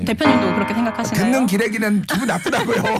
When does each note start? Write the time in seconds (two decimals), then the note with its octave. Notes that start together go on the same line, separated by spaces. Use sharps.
0.25 E2 G#2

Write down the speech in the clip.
예. 대표님도 그렇게 생각하시나요? 듣는 기레기는 기분 나쁘다고요.